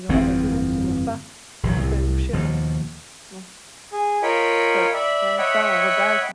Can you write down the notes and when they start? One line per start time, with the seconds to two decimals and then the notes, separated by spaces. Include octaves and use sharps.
0.09 G1 F2 E3 C4
1.63 A#1 E2 F#3
1.76 C2 A2
2.33 D#2 B2 F3
3.92 G#4
4.23 F4 A#4 C#5 D#5 G5 B5
4.94 D5 E5 B5
5.38 C#5 D#5 E5 F#5 G5 B5